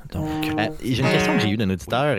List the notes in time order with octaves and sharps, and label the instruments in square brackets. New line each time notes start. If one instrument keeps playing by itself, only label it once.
[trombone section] D#3
[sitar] D#3 G#3 [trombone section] F#3